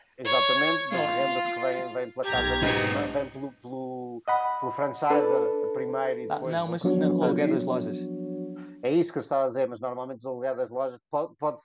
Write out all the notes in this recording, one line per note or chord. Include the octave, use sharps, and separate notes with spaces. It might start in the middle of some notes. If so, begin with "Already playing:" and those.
C#5
F4
B1 G4 A#5 G#6
G#2 B2 D4 D#5
D#5 F#5 B5
D4 A4 B4
F3 F#3 B3 D4 F#4 C#5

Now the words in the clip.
Exatamente, das não. rendas que vêm, vêm pela casa-mãe primeiro, vêm pelo, pelo, pelo franchiser primeiro e ah, depois. Ah, não, mas o aluguer das lojas. É isso que eu estava a dizer, mas normalmente o aluguer das lojas pode, pode